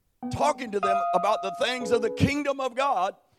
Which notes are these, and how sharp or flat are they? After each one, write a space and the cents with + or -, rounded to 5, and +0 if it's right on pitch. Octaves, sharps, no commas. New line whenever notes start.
B3 +0 G5 -40
F5 -15 D#6 +0
C#4 -10 G#4 +35 B4 +0